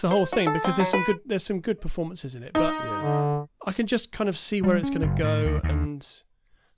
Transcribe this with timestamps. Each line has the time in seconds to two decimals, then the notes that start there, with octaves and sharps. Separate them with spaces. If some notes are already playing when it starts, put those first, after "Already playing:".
0.11 C5
0.33 F#4
0.47 A4
0.64 C4
0.80 F#3
0.93 B4
2.55 D#4
3.01 D3
4.64 G3
4.83 C#4
5.02 F#1
5.23 A2
5.45 D2
5.63 D#2